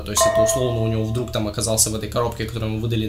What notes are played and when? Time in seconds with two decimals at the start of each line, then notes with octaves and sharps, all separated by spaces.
0.17 E5 C6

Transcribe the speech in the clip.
То есть, это условно у него вдруг там оказался в этой коробке, которую мы выдали